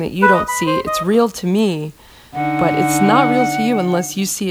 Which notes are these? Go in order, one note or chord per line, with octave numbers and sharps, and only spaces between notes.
B4
D#5
B5
C5
D#5
D3 D#4 F#5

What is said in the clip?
that you don't see, it's real to me, but it's not real to you unless you see